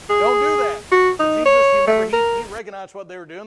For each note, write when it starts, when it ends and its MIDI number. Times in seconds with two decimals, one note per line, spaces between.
0.10 0.77 68
0.92 1.10 66
1.20 1.43 63
1.46 1.82 73
1.87 2.05 57
2.13 2.40 70